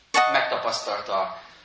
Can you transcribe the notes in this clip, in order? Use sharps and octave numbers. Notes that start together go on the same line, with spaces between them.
D#5 F#5 A5 C#6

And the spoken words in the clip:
megtapasztalta